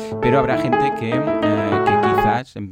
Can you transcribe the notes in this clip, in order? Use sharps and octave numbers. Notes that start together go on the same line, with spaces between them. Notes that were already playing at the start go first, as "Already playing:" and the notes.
Already playing: A3
A2
A4
A3
D#3 E4
A3 G#4
A3
A3 D#4
E4
A3
D#4
A3 E4
A2 F#4
G#4
G#3
F#4
A2
G#4